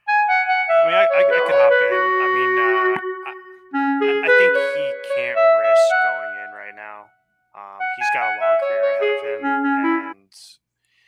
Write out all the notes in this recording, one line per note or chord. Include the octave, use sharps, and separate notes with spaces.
G#5
F#5
F#5
E5
E5
C#5
B4
C#5
B4
F#4
C#4
G#4
B4
C#5
C#5
E5
E5
F#5
F#5
G#5
F#5
E5
C#5
C#5
G#4
C#4
C#4
E4